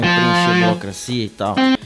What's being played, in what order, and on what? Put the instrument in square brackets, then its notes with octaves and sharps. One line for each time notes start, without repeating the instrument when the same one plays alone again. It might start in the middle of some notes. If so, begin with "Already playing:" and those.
[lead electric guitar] F3
C4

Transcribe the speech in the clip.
em preencher burocracia e tal.